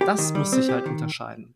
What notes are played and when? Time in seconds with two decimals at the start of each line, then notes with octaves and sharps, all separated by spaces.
0.01 G4
0.18 D#3
0.35 G3
0.52 C4
0.69 G4
0.86 D#3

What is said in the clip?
Das muss sich halt unterscheiden.